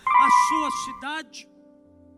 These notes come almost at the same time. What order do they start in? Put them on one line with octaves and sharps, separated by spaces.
C6 D6 B5